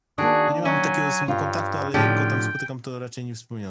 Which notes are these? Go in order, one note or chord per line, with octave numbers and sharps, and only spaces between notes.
D#3 A#3 D4 F#4 G#4
F#3 C#4 G#5
G2 F4
A2 D3 F3 C#4 D#4 G4 G5